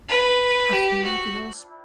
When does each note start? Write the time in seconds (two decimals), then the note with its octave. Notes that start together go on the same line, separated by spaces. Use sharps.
0.09 B4
0.72 G4
1.03 F#4